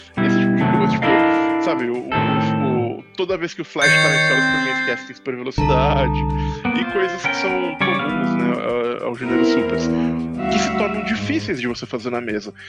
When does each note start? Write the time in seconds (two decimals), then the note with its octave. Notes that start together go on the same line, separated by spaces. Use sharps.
0.17 B2 G3 E4
0.61 C3 D#3 F#3 A3
1.02 D4 E4 A4 A#4 D#5 F5
2.12 A2 D#3 C4 A4
3.82 D#3 C#5 G6 A6 C7
4.29 C4
5.58 C2 D3 A4 A5 A#5
6.65 A#3 B3
6.82 F4 C5
7.24 B3 C#4 A#4 G5
7.81 C#3 G3 C#5 D5
7.99 E3 G3 B3 F5
9.22 B3 C4 E4 A#4
9.69 E2
10.37 D2 G3 F#4 E5 F5
11.13 G#2